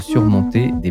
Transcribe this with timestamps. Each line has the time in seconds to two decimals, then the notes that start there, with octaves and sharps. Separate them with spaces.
0.08 D#4
0.30 B3
0.53 B3